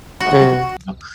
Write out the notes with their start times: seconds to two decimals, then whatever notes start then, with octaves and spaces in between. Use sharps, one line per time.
0.20 F#4